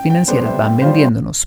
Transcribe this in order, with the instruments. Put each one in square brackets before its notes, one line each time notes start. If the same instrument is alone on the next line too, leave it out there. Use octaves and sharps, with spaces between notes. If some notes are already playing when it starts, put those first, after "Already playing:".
Already playing: [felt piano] G5
G5
[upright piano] G3 B3 D4 A4 C5 [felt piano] G5
[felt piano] E5
G5
[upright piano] G3 C4 F4 C5 [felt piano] F5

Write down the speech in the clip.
financieras van vendiéndonos